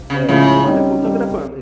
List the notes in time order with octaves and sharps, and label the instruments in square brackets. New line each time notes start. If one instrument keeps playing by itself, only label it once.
[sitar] C#3
[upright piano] A2 F3 G#3 C#4 E4 [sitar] C#3
[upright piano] D#3 G3 C4 D#4
D#3 G3 C4 D#4